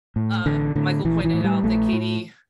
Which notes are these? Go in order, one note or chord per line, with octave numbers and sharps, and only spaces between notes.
A2
A1 D3
A2 D3
A#1 E3
E3
A2
G3
A#1 A3
A2